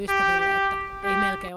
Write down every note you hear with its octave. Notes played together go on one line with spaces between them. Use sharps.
G4
G4
G4